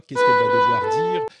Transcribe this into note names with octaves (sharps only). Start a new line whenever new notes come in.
B4
B4
A4